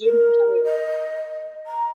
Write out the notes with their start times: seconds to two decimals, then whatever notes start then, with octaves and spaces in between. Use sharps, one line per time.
0.03 A#4
0.64 D#5
1.67 A#5